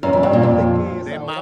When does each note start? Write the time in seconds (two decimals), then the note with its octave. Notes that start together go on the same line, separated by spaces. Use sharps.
0.03 F#2
0.13 F2
0.23 G2
0.33 A#2
0.43 F2